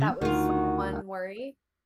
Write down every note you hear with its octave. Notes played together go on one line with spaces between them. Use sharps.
D2 D#3 D#4 F4 F#4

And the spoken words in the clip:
That was one worry,